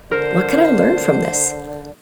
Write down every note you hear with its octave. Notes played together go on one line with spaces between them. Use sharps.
D3 A#4 C5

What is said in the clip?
what can I learn from this?